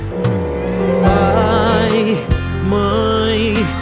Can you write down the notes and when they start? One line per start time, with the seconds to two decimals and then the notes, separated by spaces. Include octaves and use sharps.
0.11 C#2 F3 F#3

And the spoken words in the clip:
Pai, mãe,